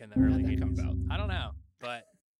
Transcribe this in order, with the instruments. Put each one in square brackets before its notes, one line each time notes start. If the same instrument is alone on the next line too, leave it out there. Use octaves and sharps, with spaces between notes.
[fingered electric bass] C#2 F#2 B2 C4